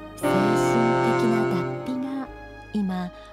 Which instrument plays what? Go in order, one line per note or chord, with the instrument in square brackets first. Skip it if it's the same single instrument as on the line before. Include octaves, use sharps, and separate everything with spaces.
[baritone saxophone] C3 [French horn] F3 [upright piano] D4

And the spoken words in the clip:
精神的な脱皮が今